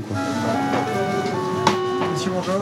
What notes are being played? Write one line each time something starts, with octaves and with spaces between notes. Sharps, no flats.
C#4 E5
D4
C#4 F#5
A4
G4
F#4 A5
G5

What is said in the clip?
Quoi. Monsieur, bonjour.